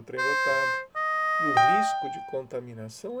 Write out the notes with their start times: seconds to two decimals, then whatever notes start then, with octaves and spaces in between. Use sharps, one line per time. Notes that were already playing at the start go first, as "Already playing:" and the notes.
0.18 C5
0.96 D#5
1.57 G5